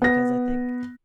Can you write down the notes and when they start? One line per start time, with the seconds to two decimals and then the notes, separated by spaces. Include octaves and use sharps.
0.02 B3 A#6